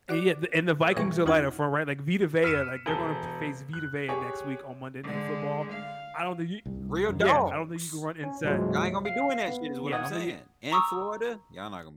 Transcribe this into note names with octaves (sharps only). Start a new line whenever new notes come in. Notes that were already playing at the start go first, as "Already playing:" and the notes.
F#4 D5 D6
B2 E3 G3 G#4 C#6 A#6
E2 C#4 D#4 F4 F#5 G#6
E6 F6 B6 C#7 D#7 E7
E1 G#4 A4 G7
F#6
G4 G#4 C#5
D3 G#3
F5
C2
F#2
C#4
C2 G2 F3 F#3 G#3 A3
F5 C7
B3
F#5 D#6 G#6
A#5 C#6 D#6 E6